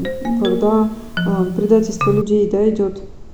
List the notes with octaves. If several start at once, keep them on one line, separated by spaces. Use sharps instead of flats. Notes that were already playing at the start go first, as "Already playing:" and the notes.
C5
A#3
A#4
F3
C#3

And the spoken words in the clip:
когда э, предательство людей, да, идет,